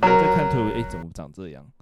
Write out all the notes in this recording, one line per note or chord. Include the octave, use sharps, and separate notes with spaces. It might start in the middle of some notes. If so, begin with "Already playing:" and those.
F#3 A#4